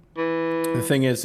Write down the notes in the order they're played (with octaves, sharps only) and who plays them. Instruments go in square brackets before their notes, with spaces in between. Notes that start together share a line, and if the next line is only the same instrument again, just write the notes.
[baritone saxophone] E3